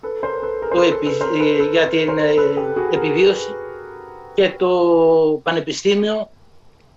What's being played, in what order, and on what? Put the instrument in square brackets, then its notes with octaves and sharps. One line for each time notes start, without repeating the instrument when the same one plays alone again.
[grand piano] A4 B4
A#4 C5
A4 B4
G#4 A#4
C5
A4 B4
A4 B4
A4 B4
A#4 C5
A4 B4
A4 B4
A4 B4
A#4 C5
A4 B4
G4 A4
F#4 G#4
G#4 A#4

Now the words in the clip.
το επι- ε, για την ε, επιβίωση και το πανεπιστήμιο